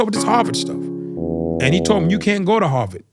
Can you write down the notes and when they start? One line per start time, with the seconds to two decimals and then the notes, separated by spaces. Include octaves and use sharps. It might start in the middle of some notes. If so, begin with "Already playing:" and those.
0.16 C#3 F3 C#4
1.17 E2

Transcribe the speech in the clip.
up with this Harvard stuff? And he told me, You can't go to Harvard.